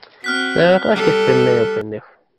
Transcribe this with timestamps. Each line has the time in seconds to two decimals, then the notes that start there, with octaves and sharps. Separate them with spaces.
0.24 C4 F#4 F6 F#6 B6
0.92 G3 A4